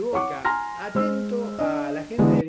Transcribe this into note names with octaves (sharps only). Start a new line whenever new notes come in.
C#5 F#5 C#6 D6
G#5 A#5 C6 F6 A#6
G#3 C5 E6
D4 D#5
D3 E3 G#3 B3 D4